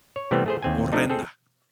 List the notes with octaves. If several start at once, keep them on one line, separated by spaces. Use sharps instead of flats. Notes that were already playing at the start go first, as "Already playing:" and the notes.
C#5
C3 E3 G3 A3 B3 C4
A3 G#4 C5
D#2 C4 G#5
F3 A3 D4 D#4
C4 G#4 A4